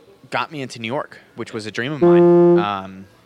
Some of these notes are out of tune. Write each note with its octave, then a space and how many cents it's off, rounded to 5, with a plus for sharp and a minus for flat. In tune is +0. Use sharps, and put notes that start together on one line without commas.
F3 -10